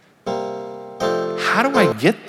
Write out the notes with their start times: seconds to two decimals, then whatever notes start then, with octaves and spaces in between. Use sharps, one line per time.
0.27 C3 G3 A#3
1.00 C3 F3 A3 D4 D#5 G5
1.74 C3 F3 A3 D4 A4 C5